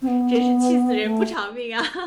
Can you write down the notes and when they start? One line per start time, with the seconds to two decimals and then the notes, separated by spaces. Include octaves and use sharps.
0.02 C4
0.08 B3
1.03 A3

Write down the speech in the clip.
真是气死人不偿命啊！